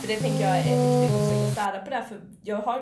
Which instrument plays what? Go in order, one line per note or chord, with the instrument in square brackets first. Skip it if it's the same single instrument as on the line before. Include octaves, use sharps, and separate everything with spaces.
[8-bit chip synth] D#3 [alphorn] C4
[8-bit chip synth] D3 [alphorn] B3
[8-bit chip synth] C3 [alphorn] G#3
[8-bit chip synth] D3
C3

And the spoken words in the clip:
För det tänker jag är viktigt att försöka sära på det här, för jag har